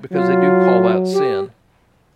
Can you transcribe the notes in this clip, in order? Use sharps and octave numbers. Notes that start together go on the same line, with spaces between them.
F#3 F4
G4